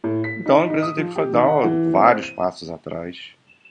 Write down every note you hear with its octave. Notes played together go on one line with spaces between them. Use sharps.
A2
B6
D#4
D#4
D#6
F3
G4
D#3
F#5
E3
C4
D#7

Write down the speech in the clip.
Então a empresa teve que dar vários passos atrás